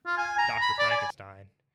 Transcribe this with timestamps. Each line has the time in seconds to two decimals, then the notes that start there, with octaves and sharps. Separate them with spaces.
0.06 F4
0.18 G#5
0.38 A#5
0.61 B5
0.79 D5
0.91 G#5